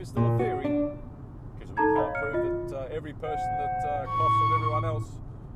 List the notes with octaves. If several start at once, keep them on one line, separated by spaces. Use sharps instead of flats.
A#2
F#4
D4
D#4 A4 A5 A#5 G#6
C#5 D#5 F5 B5
F6 C#7
F4 D#5
C5 F#5
A2 C#6